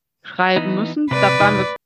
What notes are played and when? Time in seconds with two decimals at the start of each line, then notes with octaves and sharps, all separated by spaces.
0.56 E3 B3 D#4
1.11 C3 B4 D5
1.40 F2 C3 D#4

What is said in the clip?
schreiben müssen. Da waren wir